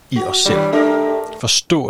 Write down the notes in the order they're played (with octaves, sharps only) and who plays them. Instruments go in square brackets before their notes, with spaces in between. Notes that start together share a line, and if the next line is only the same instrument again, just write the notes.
[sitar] F#4
[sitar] G2 D#3 [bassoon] G3
[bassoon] A3 [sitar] D4 G4 A#4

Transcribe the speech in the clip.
i os selv. Forstå